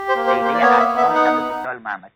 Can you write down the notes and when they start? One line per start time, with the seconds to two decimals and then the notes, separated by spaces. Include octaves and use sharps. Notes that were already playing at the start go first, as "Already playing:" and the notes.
Already playing: G4
0.09 C5
0.16 A#3
0.27 C5
0.39 A#3
0.45 C5
0.54 D5
0.62 B3 C#5
0.80 E5
0.85 B3
0.97 E5
1.09 D#4
1.15 F#5
1.33 B3